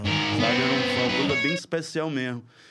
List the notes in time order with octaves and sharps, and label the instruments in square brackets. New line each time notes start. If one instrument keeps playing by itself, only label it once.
[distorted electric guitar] G#2 A#4
B3 C4
F#3 B4
C#5